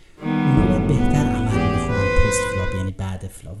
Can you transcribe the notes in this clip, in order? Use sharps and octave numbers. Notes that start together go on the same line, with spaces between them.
D#3 G3 B3
F#1 F#2 A2
B3
E2 G4 G#4
B4 C5